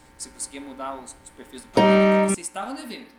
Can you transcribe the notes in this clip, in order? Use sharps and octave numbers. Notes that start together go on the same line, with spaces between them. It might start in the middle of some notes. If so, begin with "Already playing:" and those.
G3 D#4